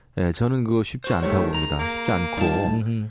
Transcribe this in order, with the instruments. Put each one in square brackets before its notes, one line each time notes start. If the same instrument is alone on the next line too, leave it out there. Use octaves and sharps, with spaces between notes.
[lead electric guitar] F#4 C5
[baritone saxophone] D#3 [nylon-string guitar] A3 G4 C#5
[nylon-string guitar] G#4 [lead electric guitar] A#5
[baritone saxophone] A#3
[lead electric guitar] G3 A5 [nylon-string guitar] D#4 F4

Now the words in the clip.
예, 저는 그거 쉽지 않다고 봅니다. 쉽지 않고